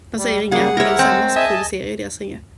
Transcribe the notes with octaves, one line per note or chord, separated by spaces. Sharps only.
G3
C#3 G3 A#3 G#4 F#5
E4 A#4 C#5
G#3 C4
D#5 E5 G#5 A5